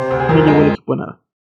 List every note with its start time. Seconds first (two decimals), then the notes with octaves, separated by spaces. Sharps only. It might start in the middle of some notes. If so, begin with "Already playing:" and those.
Already playing: C3 C5
0.11 D2
0.20 G#4
0.29 F2 A#4
0.47 G#3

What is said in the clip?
no llevó el equipo a nada.